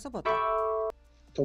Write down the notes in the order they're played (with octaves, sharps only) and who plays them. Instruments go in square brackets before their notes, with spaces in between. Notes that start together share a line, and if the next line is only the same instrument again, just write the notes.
[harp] G4 A4 E5 B5 C#6 D6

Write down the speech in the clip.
sobota. To